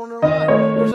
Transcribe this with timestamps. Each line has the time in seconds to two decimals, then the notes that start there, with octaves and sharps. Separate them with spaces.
0.22 D#3 D#5
0.48 A3 C#5
0.75 A3